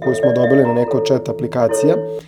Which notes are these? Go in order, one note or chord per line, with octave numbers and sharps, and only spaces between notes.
F4 A4 C#5 E5
D5
E5
A#5
F4 A4 C#5
E4 A4 C#5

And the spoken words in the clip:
koju smo dobili na nekoj chat aplikacija,